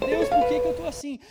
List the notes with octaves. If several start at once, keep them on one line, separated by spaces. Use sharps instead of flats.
C5
A4
C#5
F5
B4